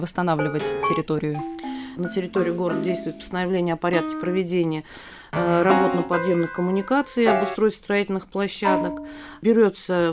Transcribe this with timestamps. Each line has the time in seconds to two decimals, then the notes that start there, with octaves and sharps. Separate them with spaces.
0.39 A4 C5 G#5
0.59 D#2 C#3 G#4
0.83 G#5 C#6
1.35 E4 G5
1.64 C4
2.05 A3
2.35 F3 A#3 G4 G#4 C5
2.69 G#3 A3 C#4 E4 F#4 G4
2.88 E5
3.93 D#4
5.33 E2 D5
5.69 C4 C#4 F#4 F5 G#5 A#5
6.13 B4 C5
7.26 F#4 G4 C#5 E5 F5 G#5
8.65 D4 D#5 A#5 B5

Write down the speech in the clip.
восстанавливать территорию? На территории города действует постановление о порядке проведения Э, работ на подземных коммуникациях, обустройстве строительных площадок. Берется